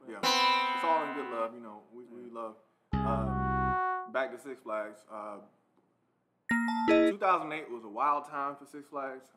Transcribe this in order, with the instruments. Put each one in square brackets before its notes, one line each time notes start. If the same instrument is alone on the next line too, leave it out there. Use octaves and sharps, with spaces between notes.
[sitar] B3 C4
[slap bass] C2 [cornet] G#4
[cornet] F#4
[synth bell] A#3 A#6
A5
E4 G#4 D#5